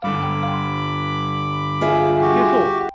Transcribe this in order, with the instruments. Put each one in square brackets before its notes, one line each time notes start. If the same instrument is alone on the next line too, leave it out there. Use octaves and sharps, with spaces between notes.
[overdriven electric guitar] G2 D3 [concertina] B5 D6
[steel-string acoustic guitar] F4 G#4 E5
[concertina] F#4 G4